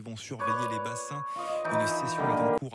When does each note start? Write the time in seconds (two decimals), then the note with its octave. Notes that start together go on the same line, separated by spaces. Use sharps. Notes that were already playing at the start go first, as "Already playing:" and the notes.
0.39 B4 C#5 D5
1.36 F4 D#5
1.64 E3 D#4
2.18 D3 D#3 G3 A#3